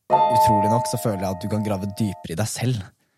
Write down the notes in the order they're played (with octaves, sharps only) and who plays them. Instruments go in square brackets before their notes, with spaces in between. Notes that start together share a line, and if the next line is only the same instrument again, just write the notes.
[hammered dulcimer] D#5 F5 A5